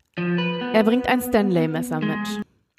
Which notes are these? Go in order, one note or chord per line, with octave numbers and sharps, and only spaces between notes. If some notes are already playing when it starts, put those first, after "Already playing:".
F3
B4
B3
G#3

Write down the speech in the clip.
Er bringt ein Stanley-Messer mit.